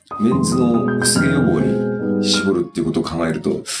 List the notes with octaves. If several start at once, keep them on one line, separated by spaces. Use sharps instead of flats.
D#6
F2 D#3 G#3 B3 C6
D#6
B2 G#3 B3 D#6
G6
G6
F2 C3 D#3 B3 F6
B2 G#3 C4
G#2 G3 B3
F6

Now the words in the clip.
メンズの薄毛予防に絞るっていうことを考えると、